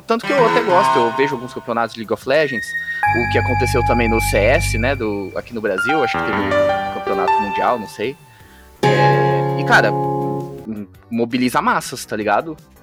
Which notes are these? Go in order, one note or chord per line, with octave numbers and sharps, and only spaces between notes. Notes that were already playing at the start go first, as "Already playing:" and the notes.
G3
E2
C3
A#6
G1 G#5 D7
F6
G5
E2
G2
D5
G5
G4
A5
C#3 F3 G#4